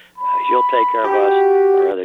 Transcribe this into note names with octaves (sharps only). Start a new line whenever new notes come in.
B5
F#4 G4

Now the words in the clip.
Uh, she'll take care of us, or other.